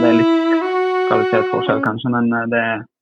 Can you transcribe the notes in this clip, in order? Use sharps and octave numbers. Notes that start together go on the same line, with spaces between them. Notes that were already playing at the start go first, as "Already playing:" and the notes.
Already playing: E4
F#4
C#4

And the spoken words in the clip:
Det er litt kvalitetsforskjell kanskje, men det